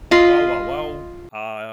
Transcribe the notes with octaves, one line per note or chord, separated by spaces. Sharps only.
F4 D#5 B5 C6